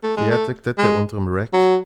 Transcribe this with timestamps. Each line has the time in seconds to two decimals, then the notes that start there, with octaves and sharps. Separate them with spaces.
0.03 A3
0.17 G#3
0.31 A3
0.78 G#3
1.53 F#3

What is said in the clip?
Ja, dort, dort unter dem Rack.